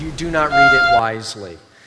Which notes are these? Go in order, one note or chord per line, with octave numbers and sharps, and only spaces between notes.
F5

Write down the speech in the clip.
you do not read it wisely.